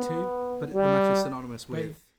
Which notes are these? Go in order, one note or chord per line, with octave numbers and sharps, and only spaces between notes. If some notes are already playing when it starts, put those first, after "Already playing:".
Already playing: B3
G3